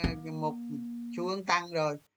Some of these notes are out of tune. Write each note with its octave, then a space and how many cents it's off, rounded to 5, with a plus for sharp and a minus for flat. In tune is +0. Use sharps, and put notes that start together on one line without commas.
A#3 +30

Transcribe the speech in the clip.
ờ, một, xu hướng tăng rồi.